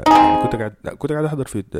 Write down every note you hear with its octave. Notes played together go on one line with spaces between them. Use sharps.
C4 D#4 G#4